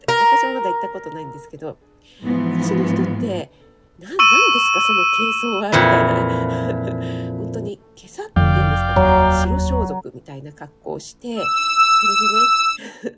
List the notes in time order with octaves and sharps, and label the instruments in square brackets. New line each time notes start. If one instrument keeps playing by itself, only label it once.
[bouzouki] A#4
[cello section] G#2 E3 F3 B3
[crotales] C#6 E6 D#7
[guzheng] F2 A#2 E3 E4
[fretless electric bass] F1 F2 [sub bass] D3 [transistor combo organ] D5 F5 G5
[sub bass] D#2 [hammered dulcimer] F#3
[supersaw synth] E6